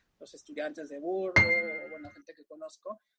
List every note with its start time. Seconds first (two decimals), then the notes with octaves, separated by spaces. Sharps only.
1.36 C7